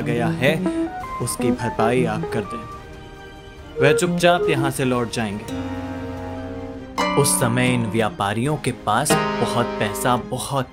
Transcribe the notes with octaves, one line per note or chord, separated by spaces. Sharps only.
D3
E3
F#3
E4
F#5
C6
B3
A5
G#4
E3
G#4
D6
A#4
F3
C5
G#4
E4
F#2 C4
F#3 D4 D5 B5 C6
F3
D#3 G#3 G4 C5 D#5 A#5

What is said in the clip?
गया है, उसकी भरपाई आप कर दें। वह चुपचाप यहाँ से लौट जाएँगे। उस समय इन व्यापारियों के पास बहुत पैसा, बहुत